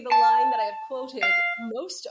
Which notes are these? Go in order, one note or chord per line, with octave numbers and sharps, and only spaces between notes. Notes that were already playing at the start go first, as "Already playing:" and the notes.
A5
F5